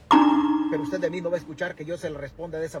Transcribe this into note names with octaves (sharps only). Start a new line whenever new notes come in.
D4 D#4 A#5 D6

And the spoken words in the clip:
Pero usted de mí no va a escuchar que yo se le responda de esa